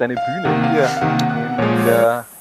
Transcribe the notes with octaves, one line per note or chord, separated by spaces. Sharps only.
F5
C3 D#3 A#3 F#5
F5
F#5
F5
C3 D#3 A#3 F#5
F#5
A#2 F3 G#3 C#5
C#5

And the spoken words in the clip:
eine Bühne hier in der...